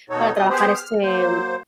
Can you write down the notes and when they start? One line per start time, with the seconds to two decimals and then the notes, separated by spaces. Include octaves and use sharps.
0.10 D#2 B2 D#4 F#4 A4 C#5
0.36 B2 D4 D#5 D#6
0.49 B3 G4 G#4 C5
0.74 F6
1.03 F#3 A#3 C5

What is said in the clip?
para trabajar ese